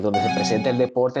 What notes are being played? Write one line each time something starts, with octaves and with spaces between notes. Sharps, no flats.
C3 F#3 C4 F#5
G#5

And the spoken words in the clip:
donde se presenta el deporte